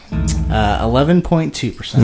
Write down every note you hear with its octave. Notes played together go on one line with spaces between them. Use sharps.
B1 E2 G#2 D#3 E3 A3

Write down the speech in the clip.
Uh, Eleven point two percent.